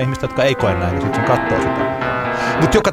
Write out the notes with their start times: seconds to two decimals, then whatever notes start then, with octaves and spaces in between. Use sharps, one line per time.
0.02 C4
0.25 C4
0.46 B3
0.59 F#3
0.68 F3
0.91 C#3
1.03 C3
1.13 A#2
1.24 A2
1.36 A#2
1.46 A#2
1.57 C3
1.79 C3
2.01 B2
2.25 A#2
2.40 A#2
2.47 B2
2.57 C3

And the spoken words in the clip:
ihmistä, jotka ei koe näin ja siksi ne katsoo sitä ohjelmaa. Mutta joka